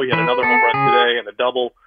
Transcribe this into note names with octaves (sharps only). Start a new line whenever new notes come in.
E3 B4
B3 A4
C#3 G#4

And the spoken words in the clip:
He had another home run today and a double.